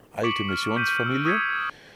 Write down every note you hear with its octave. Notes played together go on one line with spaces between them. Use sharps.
C#6 D6 B6 C#7 D7 F#7
F6
G6 B6 D#7
E6 D7
C#6 D#6 E6 G#6 B6 C#7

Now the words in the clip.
alte Missionsfamilie.